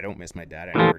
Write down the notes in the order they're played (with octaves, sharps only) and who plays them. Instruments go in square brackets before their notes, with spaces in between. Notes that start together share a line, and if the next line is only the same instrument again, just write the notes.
[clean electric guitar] A#2 F3 [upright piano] E3 A3 G4